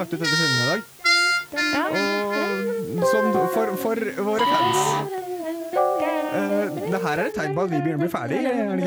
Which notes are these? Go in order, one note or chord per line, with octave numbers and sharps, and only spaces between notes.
A#4
F5
F4
F4
F4
C5
F#4
D2 B5
C5 D5 F#5 G5 D6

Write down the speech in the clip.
lagt ut etter sendinga i dag. Ja. Og sånn for, for våre fans. Eh, det her er et tegn på at vi begynner å bli ferdig, er det